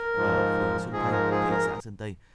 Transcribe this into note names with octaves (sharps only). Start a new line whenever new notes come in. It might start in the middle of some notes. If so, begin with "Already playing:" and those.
Already playing: A#4
G#2 F3
G#2 F3 G#4
A#4
G#4
A#4